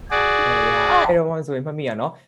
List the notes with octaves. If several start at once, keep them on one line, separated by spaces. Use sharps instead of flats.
F#4 G#4 D5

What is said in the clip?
တော့အေးရအဲ့တော့ဆိုရင်မှတ်မိရနော်